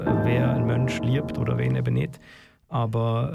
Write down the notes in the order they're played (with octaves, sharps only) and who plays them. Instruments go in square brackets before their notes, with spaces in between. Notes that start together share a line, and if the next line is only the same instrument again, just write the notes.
[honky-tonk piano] F1 D#2 E3 G3 A5 G6